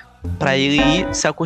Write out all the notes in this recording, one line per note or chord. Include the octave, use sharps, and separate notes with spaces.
F2
F#3
G1 C4 D4 D#4 C#5 E5
E4 B4